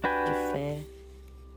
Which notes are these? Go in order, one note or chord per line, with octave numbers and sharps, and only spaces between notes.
D4 F#4 B4 G5 G#5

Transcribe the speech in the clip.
de fé.